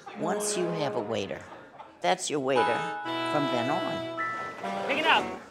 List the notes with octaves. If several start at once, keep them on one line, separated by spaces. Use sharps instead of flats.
G#3
D#4 G#4 A4 G#5 B5 F#6
B2 E4
E6 A6 B6
G3 F5
E2 F#3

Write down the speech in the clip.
once you have a waiter, that's your waiter from then on. Pick it up.